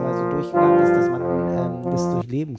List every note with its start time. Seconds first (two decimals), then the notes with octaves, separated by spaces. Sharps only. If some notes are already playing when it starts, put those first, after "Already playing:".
Already playing: A#2 F3
0.53 G2 F3 F4
1.17 F2 F3
1.81 F2 F3